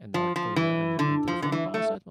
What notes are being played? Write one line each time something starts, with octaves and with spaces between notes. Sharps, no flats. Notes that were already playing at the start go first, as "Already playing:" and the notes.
F3
F3
E3
D3
F3
D3
E3
A3